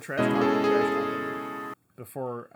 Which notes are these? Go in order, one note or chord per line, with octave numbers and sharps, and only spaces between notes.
B2 G#3 C#4 E4 D#5
G#4
A4
G#4
A4
G#4